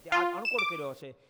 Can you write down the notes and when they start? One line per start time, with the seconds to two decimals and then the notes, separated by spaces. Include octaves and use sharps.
0.12 F4
0.45 E7
0.58 D6